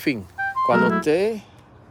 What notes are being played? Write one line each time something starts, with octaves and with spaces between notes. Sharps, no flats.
G5
C6
F#3 G#3 A3 A#4
E4